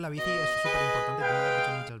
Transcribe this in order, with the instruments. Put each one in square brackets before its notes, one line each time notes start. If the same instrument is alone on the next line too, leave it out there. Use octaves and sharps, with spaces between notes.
[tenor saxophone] B2 [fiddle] D#5
[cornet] G#4 [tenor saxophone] B4
[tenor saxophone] G#3 [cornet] B4 [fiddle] F5 [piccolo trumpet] G5